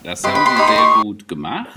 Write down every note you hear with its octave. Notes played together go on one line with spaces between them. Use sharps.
G4 B4 D#5 C6
B5
C6
D#4 G4 C5 B5
C6
C#6